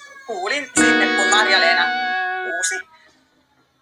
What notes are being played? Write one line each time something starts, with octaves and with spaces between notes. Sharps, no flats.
A#3 B3 D#4 F#4 F#6 G#6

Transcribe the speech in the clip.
kuulin sinne, kun Marja-Leena huusi.